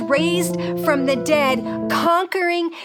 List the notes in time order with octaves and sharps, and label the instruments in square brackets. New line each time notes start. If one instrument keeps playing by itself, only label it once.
[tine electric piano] E4
F3
F3
F3
F4
E5
B4
B4
A3
E4
E4
A3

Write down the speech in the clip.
raised from the dead, conquering